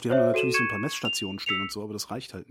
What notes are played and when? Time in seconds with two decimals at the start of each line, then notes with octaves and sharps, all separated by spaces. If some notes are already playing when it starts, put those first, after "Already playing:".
0.10 C5 C#5 E5
0.34 F#4 A4 D#7 E7
0.54 C#6 G#6 C#7 D#7 E7
1.05 F7
1.46 E6 B6 C#7 F7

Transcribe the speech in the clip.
Die haben dann natürlich so ein paar Messstationen stehen und so, aber das reicht halt